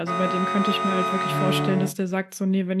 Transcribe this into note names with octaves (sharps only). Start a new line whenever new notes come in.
C#3 F#3 A3 D#6
D3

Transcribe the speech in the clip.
Also bei dem könnte ich mir halt wirklich vorstellen, dass der sagt so, nee, wenn